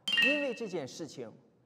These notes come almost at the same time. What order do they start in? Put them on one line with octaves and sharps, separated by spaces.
G7 F7 A#6 E7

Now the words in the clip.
因为这件事情，